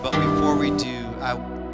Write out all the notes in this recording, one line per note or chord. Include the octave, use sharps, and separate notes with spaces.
G2 D#3 G3 D4